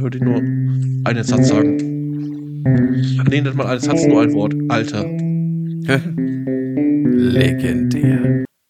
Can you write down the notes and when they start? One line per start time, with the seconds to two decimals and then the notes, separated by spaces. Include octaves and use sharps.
0.22 B2
0.31 C3
1.28 B2
1.38 C3
1.48 D3
2.66 C3
2.74 B2
2.83 C3
3.83 D3
3.92 E3
4.03 D3
5.00 E3
6.18 C3
6.47 C3
6.77 D3
7.05 B2
7.36 C3
7.64 B2
7.94 D3
8.03 C3
8.14 B2
8.24 C3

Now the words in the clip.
hört ihn nur einen Satz sagen. Nee, nicht mal einen Satz, nur ein Wort. Alter. Legendär.